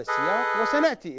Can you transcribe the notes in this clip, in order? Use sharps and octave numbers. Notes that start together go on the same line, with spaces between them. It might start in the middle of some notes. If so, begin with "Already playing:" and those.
G#4 A4 B4 D#5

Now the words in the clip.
السياق وسنأتي